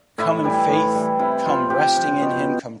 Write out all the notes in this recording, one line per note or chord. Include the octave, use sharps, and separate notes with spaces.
A2 E4
E3 G3
A2
E3 G3
C3 E4
F3 F4
C3 G4
F3
B2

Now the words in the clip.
Come in faith, come resting in Him, come